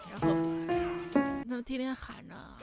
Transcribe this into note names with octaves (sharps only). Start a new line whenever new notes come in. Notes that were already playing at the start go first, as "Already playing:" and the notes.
E3
F4
C#4